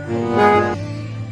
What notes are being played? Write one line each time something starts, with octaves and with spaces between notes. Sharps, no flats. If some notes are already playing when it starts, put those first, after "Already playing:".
A#2
B3
G#3 G#4
A#2